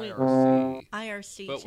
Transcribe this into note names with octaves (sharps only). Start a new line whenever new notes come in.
C3